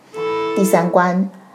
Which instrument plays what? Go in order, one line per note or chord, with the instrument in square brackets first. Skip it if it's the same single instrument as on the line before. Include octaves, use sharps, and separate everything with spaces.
[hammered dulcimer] E3 B5 C#6 [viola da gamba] A4